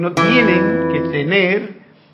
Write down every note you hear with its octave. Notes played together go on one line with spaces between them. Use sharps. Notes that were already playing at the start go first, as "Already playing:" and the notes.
F2 E3 B4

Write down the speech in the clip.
no tienen que tener